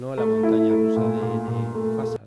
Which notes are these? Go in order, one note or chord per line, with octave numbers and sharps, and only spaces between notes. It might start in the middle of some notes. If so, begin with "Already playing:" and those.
A3
E4
A3
A#2
A#2
A#2
A3
A3